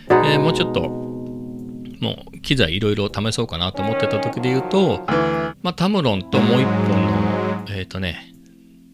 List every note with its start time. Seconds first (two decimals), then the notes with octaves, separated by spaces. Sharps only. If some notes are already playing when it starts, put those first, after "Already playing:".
0.10 B2 G#3 D#4 F#5
3.75 D#3 C#4
4.32 D#3 F3 F#3
5.08 D2 E3
6.33 G#2 F#3 G#3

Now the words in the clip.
えーもうちょっともう機材いろいろ試そうかなと思ってた時で言うと、まあ、タムロンともう一本のえっ、とね